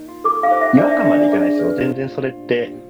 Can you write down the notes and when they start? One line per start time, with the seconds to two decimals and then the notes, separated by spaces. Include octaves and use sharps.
0.24 A4 D6
0.43 F5
0.51 C5
0.61 E5
0.78 D4 D5
0.91 E5
1.05 D4 E5
1.19 D5
1.32 G#4 E5
1.59 B4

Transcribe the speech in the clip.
違和感までいかないですよ。全然それって